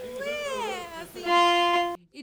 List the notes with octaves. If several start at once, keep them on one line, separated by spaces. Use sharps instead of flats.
F4 C6